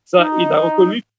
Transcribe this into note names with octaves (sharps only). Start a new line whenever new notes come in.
D#4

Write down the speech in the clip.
Ça, il a reconnu.